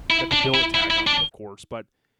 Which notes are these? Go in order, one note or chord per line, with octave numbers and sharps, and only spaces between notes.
E4
D4
E4
E4
E4
D4